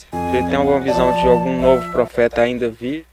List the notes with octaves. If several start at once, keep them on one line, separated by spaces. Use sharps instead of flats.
F2 G#5
F#5
F3 D5 A5
E5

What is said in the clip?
Tem alguma visão de algum novo profeta ainda vir?